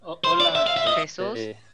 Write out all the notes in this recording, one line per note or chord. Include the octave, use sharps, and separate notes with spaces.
C5
D5
E5
F5
E5
D#5